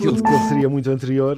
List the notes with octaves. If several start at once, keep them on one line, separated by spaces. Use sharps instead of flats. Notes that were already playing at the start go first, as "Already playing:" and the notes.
Already playing: A3
A3
A5